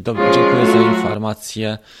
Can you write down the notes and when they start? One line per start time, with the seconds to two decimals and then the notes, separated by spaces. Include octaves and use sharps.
0.17 F3 G#3 C#4 F4 G#4
0.57 F#3 A3 F4 F#4